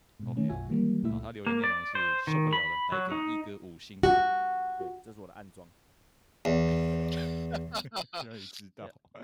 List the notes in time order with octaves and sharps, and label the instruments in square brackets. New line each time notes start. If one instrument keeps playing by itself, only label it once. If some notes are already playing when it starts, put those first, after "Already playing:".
[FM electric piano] G#2 B2
D#3 A3 C#4
B1 F#2 F4 F#4 E5 G#5
D#3 E3 F#3 G3 A#3
C#2 A#2 A3 E4 E5
[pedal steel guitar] A#3
D5
C5
D#3
B5
F#3
D#4
[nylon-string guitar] F#4
[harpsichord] E2